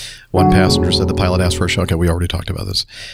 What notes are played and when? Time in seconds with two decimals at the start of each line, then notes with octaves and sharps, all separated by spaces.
0.36 D3 F#3
0.66 E1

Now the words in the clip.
One passenger said the pilot asked for a show. Okay, we already talked about this.